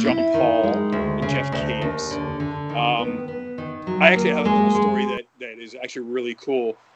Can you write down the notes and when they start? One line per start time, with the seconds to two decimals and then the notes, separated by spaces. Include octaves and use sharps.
0.05 E4
0.34 D#3
0.63 G#3
0.92 D2
1.22 C#3
1.52 D2
1.82 D#2
2.11 D3
2.40 D3
2.69 D#3
2.99 B3
3.28 B3
3.58 D#3
3.87 F#3
4.16 A#3
4.45 G#3
4.75 G#3